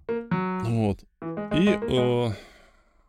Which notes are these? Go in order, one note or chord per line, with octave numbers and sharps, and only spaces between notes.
A#3
F#3
E3
G#3
G#3
G#3
A#3
G#3